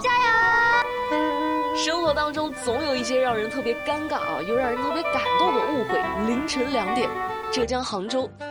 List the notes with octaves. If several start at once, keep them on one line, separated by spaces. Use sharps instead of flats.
B4
A4
F#4
A4
B4
D5
B4
D5
B4
D5
D5
D5
D5
A4
B4
E5
D5
B4
A4
F#4
E4
E4
D4
D4
D4
F#4
A4
F#4
A4
A4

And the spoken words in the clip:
加油！生活当中总有一些让人特别尴尬啊，又让人特别感动的误会。凌晨两点，浙江杭州，